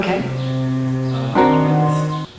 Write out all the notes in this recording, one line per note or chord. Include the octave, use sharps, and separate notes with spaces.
C3
D#3 C4 D4 F#4 A#4 F#5 C6